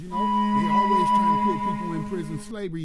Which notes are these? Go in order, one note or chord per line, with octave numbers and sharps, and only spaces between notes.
G#3 B5